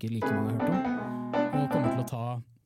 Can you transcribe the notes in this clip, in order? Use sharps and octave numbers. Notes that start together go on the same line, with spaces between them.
C3 E3 A3 G#4 B4
B3 D4
C4
B3
B2 G#3
B3 D4
C4
B2 G#3 B3 D4
C4 E4